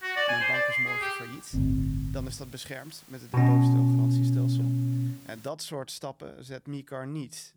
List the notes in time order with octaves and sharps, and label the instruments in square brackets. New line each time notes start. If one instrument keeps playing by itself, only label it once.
[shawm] F#4
D5
G#5
C5
D5
C6
G#4
G4
[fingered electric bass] D1 G1 D2 C4
[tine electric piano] B2 C#4